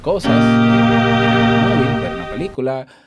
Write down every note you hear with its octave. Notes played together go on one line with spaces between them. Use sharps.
A#2 C#3 A#3 C#4 G4 D#5